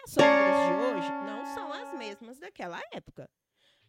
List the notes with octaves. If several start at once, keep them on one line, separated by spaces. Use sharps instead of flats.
C#4 C#5 D5 A5 A#5 C7